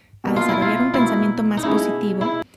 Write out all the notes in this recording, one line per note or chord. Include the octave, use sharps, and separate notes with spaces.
B2 F#3 A#3
F4
E4
F4
B2 F#3 A#3 E4
D#4
B2 G#3 C#4 E4 F4
E4